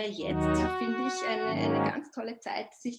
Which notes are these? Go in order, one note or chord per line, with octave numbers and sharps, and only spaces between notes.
D#2 D#3 F#3 D#4 F#4
G#2 D#3 F#3 A#3 C#4